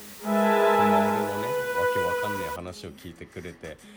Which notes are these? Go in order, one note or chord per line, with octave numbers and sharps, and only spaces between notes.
G#3 A#4 B4 E5 G#5 A5
B4